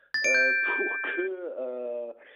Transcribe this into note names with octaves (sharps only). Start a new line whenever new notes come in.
A6
D7
G6